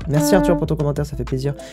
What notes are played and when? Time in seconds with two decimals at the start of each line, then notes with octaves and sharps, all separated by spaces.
0.16 D4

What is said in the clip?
Merci Arthur pour ton commentaire, ça fait plaisir.